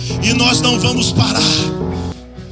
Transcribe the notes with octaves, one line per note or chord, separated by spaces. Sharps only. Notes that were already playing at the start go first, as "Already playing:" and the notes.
F1
F2
D#3
F#3
F1
F2
D#3
F#3
F1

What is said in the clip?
e nós não vamos parar.